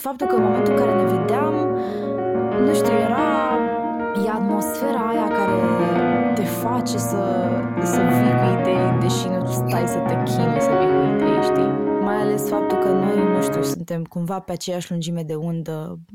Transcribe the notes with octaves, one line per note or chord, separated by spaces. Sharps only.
F#4
A#2
G#3
C#4
F#4
A#2
G#3
C#4
F#4
A#2
G#3
C#4
F#4
A#2
G#3
C#4
A#3
A#3
D#4
A#4
A#3
A#3
D#4
A#4
A#3
A#3
D#4
A#4
A#3
A#3
D#4
A#4
A#2
A#2
F3
B3
A#2
A#2
F3
B3
A#2
A#2
F3
B3
A#2
A#2
F3
B3
B2
B2
A#3
C#4
B2
B2
A#3
C#4
B2
B2
A#3
C#4
B2
B2
A#3
C#4
F#4
C#3
G#3
D#4
F#4
C#3
G#3
D#4
F#4
C#3
G#3
D#4
F#4
C#3
G#3
D#4
C#3
C#3